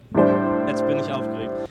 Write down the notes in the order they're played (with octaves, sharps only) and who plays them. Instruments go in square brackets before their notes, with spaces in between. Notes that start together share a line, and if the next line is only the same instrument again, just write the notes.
[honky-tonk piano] A2 G3 D4 C5